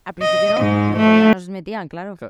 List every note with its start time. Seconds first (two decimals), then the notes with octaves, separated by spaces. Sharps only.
0.22 D#5
0.60 G#2
0.97 A3